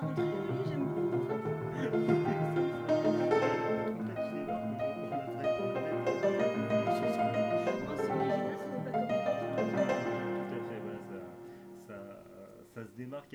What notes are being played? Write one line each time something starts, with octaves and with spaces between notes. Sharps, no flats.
D#3
D2 F4
G3
C3
D#3
D2
G3 F4
C3 F4
A3 A4
D#2 A4
D#2
D#3
A3 F4
D#2 F4
D#2 G4
D#3
C4 F4
A#2
A#2 D#4
A3 D#4
C4
A4
A#2
C5
A#2
A3
A3
A2
C4 D#5
F3
A3 F5
A2
C4 D#5
F3
C4 F5
A#2
A#2 D#5
G3
C4 C5
A#2
A#2 C5
G3 D5
A#3 D#5
A2
A2 D#5
F3 F5
A#3 D#5
A2 F5
A2 D#5
F3 D#5
G3 C5
G2
C4 A4
G4
D#3
G4
G3 D5
G2
C4
D#3
A3 F5
C2 D#5
C4 D5
A#2
A3 C5
C2 D5
C4 C5
A#2